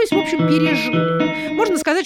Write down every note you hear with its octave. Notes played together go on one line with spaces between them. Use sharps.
D#4
E3
D#4
E3
D#4
D#4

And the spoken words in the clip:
есть, в общем, пережили. Можно сказать,